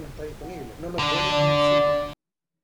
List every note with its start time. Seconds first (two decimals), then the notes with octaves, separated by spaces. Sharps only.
0.99 D3 D4
1.32 D5